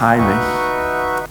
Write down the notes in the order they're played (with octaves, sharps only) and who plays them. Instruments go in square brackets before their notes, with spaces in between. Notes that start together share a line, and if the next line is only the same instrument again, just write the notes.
[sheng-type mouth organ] D#4 F#4 B4 E5 C#6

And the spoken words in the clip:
heilig